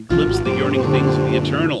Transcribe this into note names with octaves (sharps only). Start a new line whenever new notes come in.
C2 D#3 F3 F4
G#1 F#4
F#2 A#2 G4 C5 D6
D3 D5 C#6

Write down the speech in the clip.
glimpse the yearning things of the eternal.